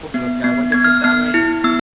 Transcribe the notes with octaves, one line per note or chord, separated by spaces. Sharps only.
B3
B3
B3 G#6
F6
B3 F6
E4
B3 E6